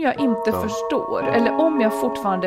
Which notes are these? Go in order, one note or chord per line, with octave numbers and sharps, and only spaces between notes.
A#4 E5 A#5 C#6
A#4 E5 A#5 C#6
C#4 G#4 E5 A#5 C#6
G#4 E5 A#5 C#6
E5 C#6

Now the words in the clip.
jag inte förstår, eller om jag fortfarande